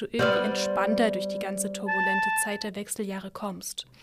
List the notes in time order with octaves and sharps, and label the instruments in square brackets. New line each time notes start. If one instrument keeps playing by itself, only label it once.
[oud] G3 B3 [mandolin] C5 D5 F6
[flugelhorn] A5